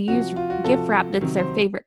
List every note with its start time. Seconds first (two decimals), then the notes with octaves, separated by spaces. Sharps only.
0.08 C3 F3 F#4
0.36 F4
0.50 F#4
0.64 C3 F3 A4
1.21 C3 D#3 F#3
1.38 C5